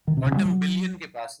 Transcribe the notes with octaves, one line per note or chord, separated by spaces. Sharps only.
D#3
C3
C#3
G3
F#3